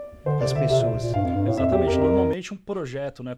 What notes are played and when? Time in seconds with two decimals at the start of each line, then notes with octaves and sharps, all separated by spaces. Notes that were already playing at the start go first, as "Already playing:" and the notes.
Already playing: D5
0.26 D3 C5
0.41 C3 D5
0.55 D3 E5
0.70 C3 E5
0.81 A#2
1.02 A#2
1.14 G2 F5
1.25 F2
1.36 G2
1.46 A2
1.57 F2 E5
1.72 E2 G4
1.87 F2 A#4
2.02 A#4